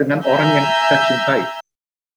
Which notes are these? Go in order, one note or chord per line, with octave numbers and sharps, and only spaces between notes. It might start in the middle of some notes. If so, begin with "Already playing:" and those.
E5 G#5 A#5 E6 G6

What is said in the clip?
dengan orang yang kita cintai.